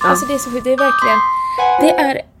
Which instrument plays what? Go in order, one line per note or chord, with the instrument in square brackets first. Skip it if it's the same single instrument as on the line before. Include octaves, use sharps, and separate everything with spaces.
[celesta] C6 D6 A6
[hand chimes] D6 D#6 G6
[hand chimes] C6 [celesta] B6 C7
[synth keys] B4 F#5 G#5
[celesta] F4 C5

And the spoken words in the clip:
Ja. Alltså det är så sjukt. Det är verkligen... Det är,